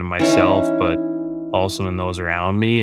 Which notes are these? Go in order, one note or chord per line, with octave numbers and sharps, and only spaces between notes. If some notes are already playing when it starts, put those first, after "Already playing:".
E3 C#4 D#4